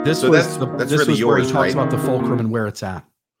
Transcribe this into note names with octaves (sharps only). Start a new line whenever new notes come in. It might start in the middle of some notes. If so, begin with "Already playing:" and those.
Already playing: A#3 D#4 F4
F#3
D#3
C#3
C3
C3
D#3
C#3
C3
A#2